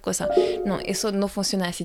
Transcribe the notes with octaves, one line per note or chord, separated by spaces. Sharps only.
D5
F5
G#4
F#4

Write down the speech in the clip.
cosa. No, eso no funciona así.